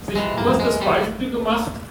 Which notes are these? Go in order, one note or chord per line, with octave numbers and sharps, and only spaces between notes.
F2 C3 E3 G#3
A#3
G#3
C3 E3 G3